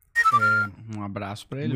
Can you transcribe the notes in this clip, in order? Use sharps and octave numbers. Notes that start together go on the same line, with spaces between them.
A#6
E6
D6
F6